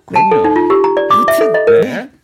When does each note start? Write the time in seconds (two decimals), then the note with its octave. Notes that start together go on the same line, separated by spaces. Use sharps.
0.16 A5
0.31 A4
0.44 D#4
0.56 F4
0.70 G4
0.84 A#5
0.97 D5
1.11 D6
1.28 E5
1.41 A4
1.54 D#5
1.67 A#4